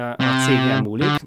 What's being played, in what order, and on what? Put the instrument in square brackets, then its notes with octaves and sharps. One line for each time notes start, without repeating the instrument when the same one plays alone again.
[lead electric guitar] C3
D3